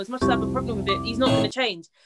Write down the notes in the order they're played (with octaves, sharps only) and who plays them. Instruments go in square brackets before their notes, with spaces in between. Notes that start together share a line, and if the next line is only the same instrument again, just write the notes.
[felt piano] C2 [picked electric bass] F2 C3 F3 [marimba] G4 C#6
[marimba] D6
[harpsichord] A2 D#3 A3 [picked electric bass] C4